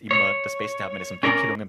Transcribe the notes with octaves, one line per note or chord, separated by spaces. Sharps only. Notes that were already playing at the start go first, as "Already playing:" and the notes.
C#5
C#4 A#4 D5